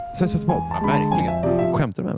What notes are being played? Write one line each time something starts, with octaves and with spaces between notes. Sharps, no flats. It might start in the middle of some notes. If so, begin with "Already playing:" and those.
Already playing: F5
G#3
E2 G#5
A5
D3 G#3 B5
A5
F2 G#5
E5
C3 F3 D5
E5